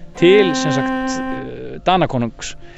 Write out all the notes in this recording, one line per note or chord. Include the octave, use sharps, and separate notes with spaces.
C4